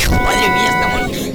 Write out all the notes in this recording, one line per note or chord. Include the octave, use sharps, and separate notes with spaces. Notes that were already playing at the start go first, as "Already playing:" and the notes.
F#5 B5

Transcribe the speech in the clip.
Madre mía, estamos.